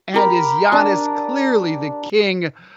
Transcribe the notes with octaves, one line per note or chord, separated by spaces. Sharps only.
G4 A#4 B5
D4 D#6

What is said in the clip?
And is Giannis clearly the king